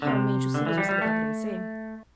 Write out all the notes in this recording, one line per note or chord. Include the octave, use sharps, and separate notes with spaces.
D3
C3
D3
E3
G3
G3
A3